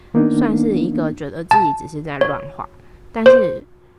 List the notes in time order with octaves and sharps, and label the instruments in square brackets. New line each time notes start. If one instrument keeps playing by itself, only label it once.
[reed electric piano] D#3 A#3 B3 D4 D#4
[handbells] A5
C#5
C5